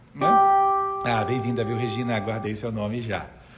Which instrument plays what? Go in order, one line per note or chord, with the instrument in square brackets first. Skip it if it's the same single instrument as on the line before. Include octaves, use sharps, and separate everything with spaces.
[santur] G4 G5